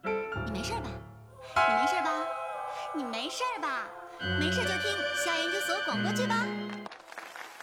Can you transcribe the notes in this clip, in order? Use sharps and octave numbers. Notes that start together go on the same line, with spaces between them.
A4 D7
D1 F6
E5 F#5 G#5 C6 E6 F6
F#2 F#6 G6
D5
A#2 G#3
G#4 C6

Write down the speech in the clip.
你没事吧？你没事吧？你没事吧？没事就听虾研究所广播剧吧。